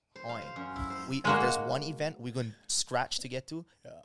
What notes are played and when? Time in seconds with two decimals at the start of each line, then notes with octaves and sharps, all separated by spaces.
0.16 C5
0.29 F5
0.42 C5
0.56 F#2
0.76 E4
0.90 C5
1.25 G#3 A#3 F#4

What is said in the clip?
"Fine, we if there's one event we're going to scratch to get to, Yeah.